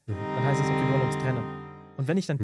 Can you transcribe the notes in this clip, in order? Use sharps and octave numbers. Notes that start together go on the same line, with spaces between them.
F2 D3 G3 C4 D#4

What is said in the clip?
Mhm. Dann heißt es, okay, wir wollen uns trennen. Und wenn ich dann Mhm.